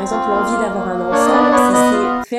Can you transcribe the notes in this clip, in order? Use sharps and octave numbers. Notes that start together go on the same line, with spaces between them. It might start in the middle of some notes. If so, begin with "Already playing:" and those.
Already playing: C4
F4
A#3
A#3
A#3
A#3
D4 C#5
D#5
B3 D5
B3 C#5
B3 D#5
F4